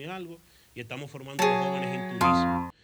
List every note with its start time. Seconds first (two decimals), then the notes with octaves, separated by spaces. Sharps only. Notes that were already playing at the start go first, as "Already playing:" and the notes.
1.39 F#3 G#4 C#5 A5
2.21 F2 F5 C6 D#6